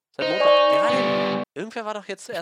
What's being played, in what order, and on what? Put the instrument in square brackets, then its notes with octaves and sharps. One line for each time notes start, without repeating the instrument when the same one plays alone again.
[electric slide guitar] D#4 [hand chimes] C5
[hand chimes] D5 G#5 C#6
[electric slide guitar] G3 B3